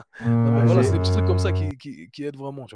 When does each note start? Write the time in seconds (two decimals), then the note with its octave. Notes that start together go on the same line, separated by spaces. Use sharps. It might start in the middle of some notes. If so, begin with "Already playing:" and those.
0.22 A#2
0.85 F#2